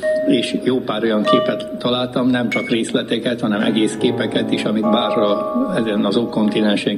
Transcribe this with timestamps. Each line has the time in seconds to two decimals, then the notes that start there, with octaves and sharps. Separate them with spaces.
0.03 D#5
1.25 D#5 D6 F#7
2.52 C#7
3.60 C#3 B3 C4
3.98 A#2 G4 A4
4.31 A2 A3 C#4 B4
4.83 G#3 C#5 D5 F5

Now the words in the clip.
és jó pár olyan képet találtam, nem csak részleteket, hanem egész képeket is, amit bárra ezen az ókontinensen